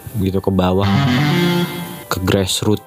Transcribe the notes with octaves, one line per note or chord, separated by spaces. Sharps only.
G2
C#3
B2
D3
F3